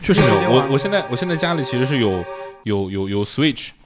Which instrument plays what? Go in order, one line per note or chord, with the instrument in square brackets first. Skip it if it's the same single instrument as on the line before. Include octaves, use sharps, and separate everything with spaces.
[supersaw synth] G4 C#5 G5 A#5 D6 D#7